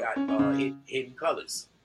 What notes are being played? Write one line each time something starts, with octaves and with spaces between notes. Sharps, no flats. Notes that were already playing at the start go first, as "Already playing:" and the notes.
C#4
C#4
C#3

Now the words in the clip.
got uh, hid, Hidden Colors.